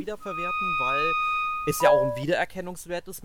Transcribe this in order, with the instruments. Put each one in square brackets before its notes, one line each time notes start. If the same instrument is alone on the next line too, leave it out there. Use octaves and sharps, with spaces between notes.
[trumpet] D#6
[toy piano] D5 B5